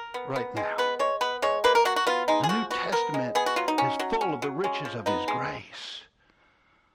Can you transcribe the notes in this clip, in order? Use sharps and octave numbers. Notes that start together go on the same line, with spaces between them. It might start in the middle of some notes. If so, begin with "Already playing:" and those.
Already playing: A#4
B3
B3
G#3
B3 B4
G#3 C#5
B3 B4
G#3 C#5
A#3 B4
A#4
F#3 F#4
F#4
B3 F4
G#3 D#4
G#4
F3 F#4
B3 F#4
B3 A#4
G#3
B3 G#4
F#4
F#3 F4
D#4
C#4
F#3
C#4
F#3
G#3 C#4
F3
B3 D#4
G#3